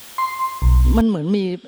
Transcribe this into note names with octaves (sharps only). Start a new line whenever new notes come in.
C6
B1